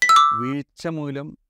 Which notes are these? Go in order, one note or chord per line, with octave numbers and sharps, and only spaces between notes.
B6
E6
D6